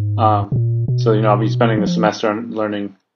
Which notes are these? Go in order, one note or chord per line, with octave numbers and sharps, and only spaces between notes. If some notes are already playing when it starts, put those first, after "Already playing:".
Already playing: G#2
B2
A#2
B2
F#3
F3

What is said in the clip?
Um, so you know, I'll be spending the semester on learning